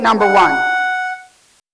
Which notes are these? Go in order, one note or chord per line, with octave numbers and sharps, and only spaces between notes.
F#5